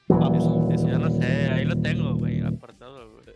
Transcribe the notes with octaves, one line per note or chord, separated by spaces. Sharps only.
D#1 E3 F#3